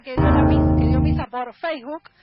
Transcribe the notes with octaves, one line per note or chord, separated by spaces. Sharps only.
F#1 D#2 C3 D#3